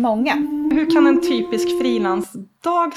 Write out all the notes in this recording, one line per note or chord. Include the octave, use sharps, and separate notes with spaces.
C#4
D4
D4
D#4
E4
F4
F4
F4